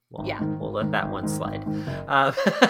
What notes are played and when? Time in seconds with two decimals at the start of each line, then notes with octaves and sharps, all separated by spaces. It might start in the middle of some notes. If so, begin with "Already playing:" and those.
0.18 G#1
0.39 G#2 D#3
0.61 G#1
0.81 G#2 D#3
1.03 G#1
1.23 G#2 D#3
1.45 G#1
1.66 G#2 D#3
1.87 F#1